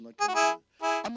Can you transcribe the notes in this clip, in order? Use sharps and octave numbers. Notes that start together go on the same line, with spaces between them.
G#4
F#4
E4 G#4
E4 G#4